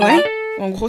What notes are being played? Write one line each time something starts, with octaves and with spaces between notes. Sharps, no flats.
G#5
A#5
D5
A4